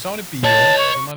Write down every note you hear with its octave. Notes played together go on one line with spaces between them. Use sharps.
C#5 D#5 A5
C#6